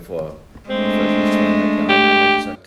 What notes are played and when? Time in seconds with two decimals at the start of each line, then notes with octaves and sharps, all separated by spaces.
0.69 G#3 A3 C4 D4
1.89 G4